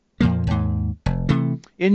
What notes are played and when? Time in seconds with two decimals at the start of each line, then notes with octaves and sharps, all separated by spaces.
0.21 F2 A#2 F3 A#3
0.47 D#2 G#2
1.06 F1
1.29 C3 E3 A3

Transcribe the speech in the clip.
In